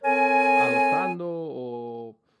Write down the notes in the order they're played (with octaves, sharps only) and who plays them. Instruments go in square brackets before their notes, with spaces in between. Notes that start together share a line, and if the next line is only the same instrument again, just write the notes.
[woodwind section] C4 A4 A#4 C#5 G#5